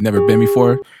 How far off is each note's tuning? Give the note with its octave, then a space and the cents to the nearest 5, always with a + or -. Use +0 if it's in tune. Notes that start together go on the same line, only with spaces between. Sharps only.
G4 +45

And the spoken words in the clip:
never been before?